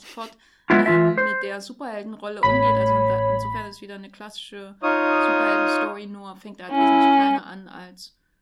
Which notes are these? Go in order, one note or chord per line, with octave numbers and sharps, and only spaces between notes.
F#3 G#3 B3 E4 F4
E3 F4 E5
C5
A1 C#5 B5
D#4 F4 C#5 D#6
C#4 E4